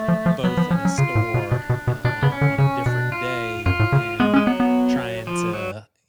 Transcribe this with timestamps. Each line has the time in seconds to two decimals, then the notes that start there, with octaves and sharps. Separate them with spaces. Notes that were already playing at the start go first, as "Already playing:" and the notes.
Already playing: A3
0.08 F3
0.26 F3
0.44 F#3 B3
0.57 F3
0.71 F3 C#4
0.85 F#3
0.98 C#3 F4
1.15 A2
1.34 B2
1.51 B2 D4
1.70 B2
1.87 B2
2.05 B2 D4
2.23 C#3 B3
2.32 C#4
2.41 D3
2.58 C#3 C#4
2.86 B2 D4
3.12 F4
3.66 F#2 F4
3.80 A2
3.92 C#3
4.20 G#3 B3
4.34 C#4
4.36 G#3
4.46 F#3 B3
4.60 B3
5.27 F3
5.53 F#3